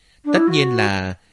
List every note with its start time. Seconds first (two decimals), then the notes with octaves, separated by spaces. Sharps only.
0.25 D4
0.35 E4
0.47 F#4